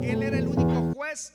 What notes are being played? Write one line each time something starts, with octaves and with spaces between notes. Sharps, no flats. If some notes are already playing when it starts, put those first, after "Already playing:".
Already playing: F#1 B2
A3
E2
E2